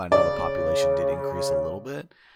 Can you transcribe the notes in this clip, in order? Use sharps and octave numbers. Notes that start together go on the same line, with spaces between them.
C#3 D5